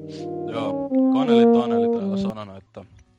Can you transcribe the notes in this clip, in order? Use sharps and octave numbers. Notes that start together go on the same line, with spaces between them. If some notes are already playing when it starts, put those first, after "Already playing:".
Already playing: G2 D#3
F4
C#4
C4
A#3
A#3
G3